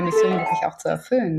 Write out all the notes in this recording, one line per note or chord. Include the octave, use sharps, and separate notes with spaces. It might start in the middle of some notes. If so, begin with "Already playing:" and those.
Already playing: C6
A4
E5 F#5
G5
A5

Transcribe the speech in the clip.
Mission wirklich auch zu erfüllen.